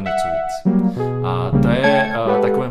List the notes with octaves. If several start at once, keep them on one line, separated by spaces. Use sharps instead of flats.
E5 F#5
F#3 G3 A#3
B2 G#4
A#1 C#3 G3 A#3
A3 G5 A5 G#6 C#7
G#3 G4 A4 B4 F#5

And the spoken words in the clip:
něco víc. A to je uh, takové